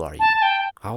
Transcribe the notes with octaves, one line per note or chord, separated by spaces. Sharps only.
A5
A5
G5